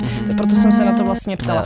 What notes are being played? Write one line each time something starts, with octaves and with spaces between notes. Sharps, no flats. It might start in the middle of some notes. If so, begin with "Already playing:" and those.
Already playing: G#3
A#3